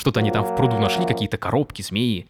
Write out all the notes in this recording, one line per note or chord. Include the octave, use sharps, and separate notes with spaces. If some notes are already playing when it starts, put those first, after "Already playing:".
A#1 A#2 F3 F#3 A#3
F#2 F3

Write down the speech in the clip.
Что-то они там в пруду нашли, какие-то коробки, змеи.